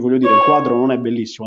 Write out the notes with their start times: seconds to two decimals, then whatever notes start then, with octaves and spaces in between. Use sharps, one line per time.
0.24 C#5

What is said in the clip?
voglio dire, il quadro non è bellissimo.